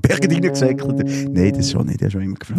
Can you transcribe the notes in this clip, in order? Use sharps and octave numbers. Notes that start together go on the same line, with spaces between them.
C#3
C#3
C#3
C#3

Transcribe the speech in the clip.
Bin ich reingesäckelt? Nein, das schon nicht, ich habe schon immer gefragt.